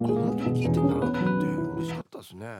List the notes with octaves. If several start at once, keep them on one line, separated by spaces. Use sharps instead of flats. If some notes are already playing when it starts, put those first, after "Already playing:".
Already playing: A#2 G#3 A#3
G#4
A#3
G#3 B3
B2
E2 C#4
G#4
C#4
A#4
B3 B4
B4
F#3
B4
D#3
E4
E3